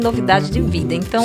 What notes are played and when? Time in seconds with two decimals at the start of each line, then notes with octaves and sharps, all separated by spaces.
0.14 B2
0.33 D3
0.52 D2
0.67 F2
0.82 B2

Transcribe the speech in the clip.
novidade de vida. Então